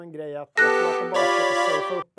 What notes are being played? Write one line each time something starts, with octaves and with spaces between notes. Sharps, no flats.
B3 G4 A4 F#6 A#6
F4 G4 C#5 D5 B5
G4